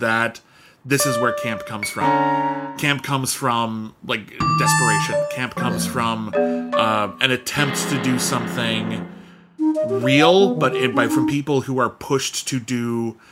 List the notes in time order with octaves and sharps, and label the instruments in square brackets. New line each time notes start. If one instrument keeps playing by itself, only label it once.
[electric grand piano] D5
C#7
[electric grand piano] D3 C#4 [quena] A#5
[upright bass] D#3 [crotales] D6
[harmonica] A5
[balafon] D5
F3 A#3
B3 G#4 D5
D5 C#6 D6
[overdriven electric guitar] F2 G#3
[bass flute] D#4
D#5
G4
D5
F#5
B3
D#3
G4
C#4
D#4